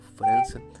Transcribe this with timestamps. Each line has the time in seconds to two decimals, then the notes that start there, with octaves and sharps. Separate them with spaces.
0.23 G5